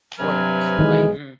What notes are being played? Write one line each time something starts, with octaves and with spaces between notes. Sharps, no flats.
G2 C3 F#3 B4 G#5 F6
B1 D#3 E3 G#3